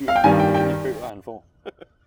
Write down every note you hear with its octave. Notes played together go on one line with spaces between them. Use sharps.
F5
G5
G2 D#3 G3 G#5
G5
G5